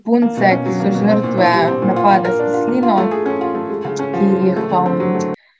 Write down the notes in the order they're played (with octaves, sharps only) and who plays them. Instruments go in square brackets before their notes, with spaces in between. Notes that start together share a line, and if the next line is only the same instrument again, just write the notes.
[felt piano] A#3
B2
C#4
F#3
A#3
B2
C4
A#2
E4
G3
C4
A#2
F4
A#3
A#4
D4
F4
A#3
F4
A3
G#4
C#4
F4
A3
G#3
C#3
C#4
F3
G#3
C#3
A3
D3
C4
F#3
A3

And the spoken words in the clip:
punce, ki so žrtve napada s kislino, ki jih um,